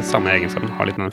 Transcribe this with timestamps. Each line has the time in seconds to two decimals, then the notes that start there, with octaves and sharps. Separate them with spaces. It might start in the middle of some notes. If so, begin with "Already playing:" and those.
Already playing: A2 F#3 D4
0.08 F#4
0.26 F#3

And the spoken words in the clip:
den samme egenskapen, har litt den